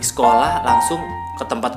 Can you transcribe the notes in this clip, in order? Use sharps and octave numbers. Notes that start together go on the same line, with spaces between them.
F5 A5
G5 A#5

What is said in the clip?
sekolah langsung ke tempat